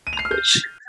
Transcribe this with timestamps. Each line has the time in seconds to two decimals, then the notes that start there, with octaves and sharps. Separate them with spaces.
0.07 D#7
0.13 F7
0.19 C7
0.25 F6
0.31 G6